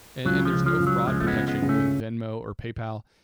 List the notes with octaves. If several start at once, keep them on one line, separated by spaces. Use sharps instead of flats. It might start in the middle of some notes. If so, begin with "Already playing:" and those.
C#2 F#3
F3
C#3
F3
C#2
F#3
C#2 F3 G#3
A3
G#3 B3
C#2
G#3 B3
C#3
A3 C#4